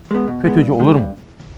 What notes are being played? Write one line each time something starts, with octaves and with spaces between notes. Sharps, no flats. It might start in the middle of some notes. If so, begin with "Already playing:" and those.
G#3 B3
B2
G#3 B3
G2
D#3 G#3
G2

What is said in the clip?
FETÖ'cü olur mu?